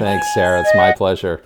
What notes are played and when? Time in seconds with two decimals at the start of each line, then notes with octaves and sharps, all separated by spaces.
0.06 G#5
0.65 D#5
0.77 F#5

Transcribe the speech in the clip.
Thanks, Sarah. It's my pleasure.